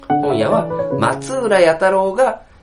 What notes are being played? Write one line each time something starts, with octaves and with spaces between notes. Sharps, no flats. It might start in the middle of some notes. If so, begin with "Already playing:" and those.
Already playing: C#4
D3 F#5
F#5
E5
C#5
E3 D5
B4
C#5
C#3 B4